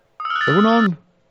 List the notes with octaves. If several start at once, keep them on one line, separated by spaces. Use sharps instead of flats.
D#6
E6
F6
F#6
A6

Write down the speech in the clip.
Egunon.